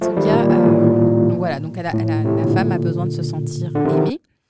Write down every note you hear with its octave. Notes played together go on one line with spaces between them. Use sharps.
F3 A3
D#3 G3
A#2
A#2
A2
A2
A2 C3
A#2 D3
D3
C3 D#3